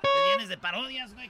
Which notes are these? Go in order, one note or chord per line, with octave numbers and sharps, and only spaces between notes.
C#5